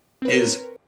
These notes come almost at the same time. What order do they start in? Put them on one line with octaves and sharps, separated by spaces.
C4 B4 C#5 A#4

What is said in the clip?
is